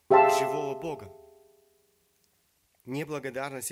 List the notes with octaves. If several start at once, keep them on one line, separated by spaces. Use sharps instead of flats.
G4 G#4 E5 F5 A5 C6